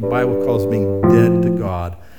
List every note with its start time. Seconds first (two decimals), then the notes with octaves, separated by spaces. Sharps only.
0.03 G2
1.03 A2 F3